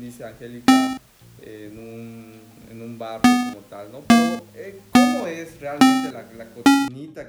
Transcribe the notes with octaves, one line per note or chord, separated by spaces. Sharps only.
C4
B3
A#3
B3
C4
C#4